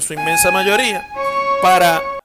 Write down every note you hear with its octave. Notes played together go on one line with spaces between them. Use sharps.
G#5
C#5 C#6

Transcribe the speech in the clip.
su inmensa mayoría para